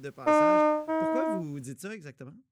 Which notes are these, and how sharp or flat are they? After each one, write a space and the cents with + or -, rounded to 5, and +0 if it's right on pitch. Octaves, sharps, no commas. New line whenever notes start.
D#4 -45
D#4 +45